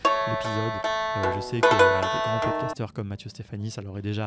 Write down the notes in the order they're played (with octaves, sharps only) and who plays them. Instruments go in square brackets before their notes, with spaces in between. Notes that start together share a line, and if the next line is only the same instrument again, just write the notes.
[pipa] A3 C#5
A3
A3
B2
A3 B4
A4
B4
A3
D#3